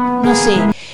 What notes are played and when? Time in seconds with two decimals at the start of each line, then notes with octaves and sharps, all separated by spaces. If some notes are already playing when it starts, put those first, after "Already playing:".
Already playing: B3
0.23 A#3 G#4
0.55 G#3 E4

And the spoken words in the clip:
no sé,